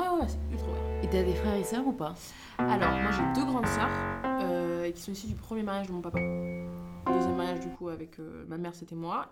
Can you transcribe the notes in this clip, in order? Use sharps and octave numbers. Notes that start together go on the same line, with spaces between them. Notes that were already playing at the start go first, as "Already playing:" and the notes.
D2
B2 A4 B4
B2
C2
C3
F#1
C4
F2 C#7
C4 F4 F#4 F#5 C6